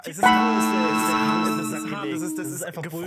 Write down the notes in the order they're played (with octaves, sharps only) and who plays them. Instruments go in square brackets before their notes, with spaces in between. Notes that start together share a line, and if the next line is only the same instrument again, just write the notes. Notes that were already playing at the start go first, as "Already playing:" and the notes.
[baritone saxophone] A2 [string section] A3 E6 [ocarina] D#4 [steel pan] F#5 B5
[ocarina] D#4